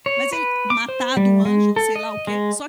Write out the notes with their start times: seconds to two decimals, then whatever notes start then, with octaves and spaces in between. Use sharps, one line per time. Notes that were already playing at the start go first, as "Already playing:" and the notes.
0.06 C#5
0.33 B4
0.70 D6
0.89 C5
1.17 G3
1.45 G#3
1.76 A4
1.96 D#5
2.27 G#3